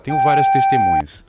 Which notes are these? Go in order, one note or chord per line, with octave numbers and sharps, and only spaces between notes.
G5